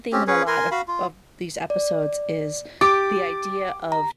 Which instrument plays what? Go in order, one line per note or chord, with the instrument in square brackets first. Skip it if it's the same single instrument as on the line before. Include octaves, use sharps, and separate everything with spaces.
[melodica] C4 C#4 G4
C#4 G#4 B4 C#5
A#4 G#5 C6
F#4 F5 B5
F4
[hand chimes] D5
[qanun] G4 [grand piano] D6 [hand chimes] A6 D7
[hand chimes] A#5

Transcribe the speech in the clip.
theme in a lot of, of these episodes is the idea of